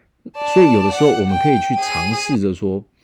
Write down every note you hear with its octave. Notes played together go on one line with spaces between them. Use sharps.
D5 A5
F#5
G5
G#4 D#7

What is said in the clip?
所以有的时候，我们可以去尝试着说，